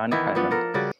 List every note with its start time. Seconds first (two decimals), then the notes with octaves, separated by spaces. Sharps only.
0.11 D#3 E3 B3 E4
0.35 F3 B3 D4
0.51 A4 A#4
0.74 C#3 G3 F#4 D5